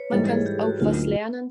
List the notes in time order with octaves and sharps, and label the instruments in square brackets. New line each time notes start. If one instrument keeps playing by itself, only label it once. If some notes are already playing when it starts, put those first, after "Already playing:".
Already playing: [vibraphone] B4 C#5
[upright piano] G#2 E3 G3 [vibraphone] A4
[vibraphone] G#4
G4
F#4
[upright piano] D2 D3 F#3 A#3 D#4 [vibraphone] F4